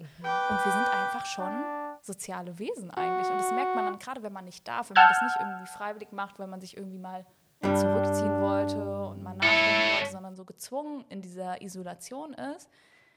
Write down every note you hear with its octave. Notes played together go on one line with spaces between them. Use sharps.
B4 G5 D6
D4
F#4
F#5 A5 E6 F6 G6 G#6
G2 G3 D4
E4 A4 C#5